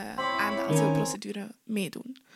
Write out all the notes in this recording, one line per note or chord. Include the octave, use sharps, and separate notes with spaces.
C4 E4 C#5 B5 D6
D#3 C#4 A#4 G#5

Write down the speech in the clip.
aan de asielprocedure meedoen.